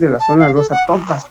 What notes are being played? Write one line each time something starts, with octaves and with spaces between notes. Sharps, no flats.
A5
F5
A4
F#5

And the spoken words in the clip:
de la zona rosa, todas,